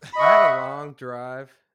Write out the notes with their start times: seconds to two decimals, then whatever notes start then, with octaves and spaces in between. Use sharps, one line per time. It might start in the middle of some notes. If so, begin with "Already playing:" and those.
0.13 B5
0.16 D#5
0.19 C#6
0.22 E5
0.25 F#5